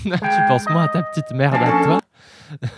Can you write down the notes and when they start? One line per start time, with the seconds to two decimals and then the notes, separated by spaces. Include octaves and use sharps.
0.22 G#3 G5
0.67 D#5
1.51 F3 A#3 D4 G#5 A5
1.66 C#4 A4